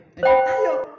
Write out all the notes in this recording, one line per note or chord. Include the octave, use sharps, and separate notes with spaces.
C5 G5 B5